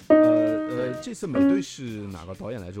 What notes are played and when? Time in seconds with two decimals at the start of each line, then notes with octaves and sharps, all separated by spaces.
0.10 D#4
1.35 C#4